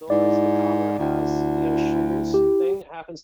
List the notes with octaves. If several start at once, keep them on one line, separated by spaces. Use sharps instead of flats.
G#2 E4 D5
D2 E4
G4